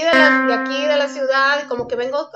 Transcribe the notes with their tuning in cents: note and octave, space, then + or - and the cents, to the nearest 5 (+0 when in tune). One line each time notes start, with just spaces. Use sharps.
C4 +5